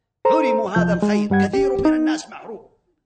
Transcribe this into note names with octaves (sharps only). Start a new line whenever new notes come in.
A4 C5 A#5
C2 F3 G6
G#3
G2 G3 F#5 G#6
G4
D#4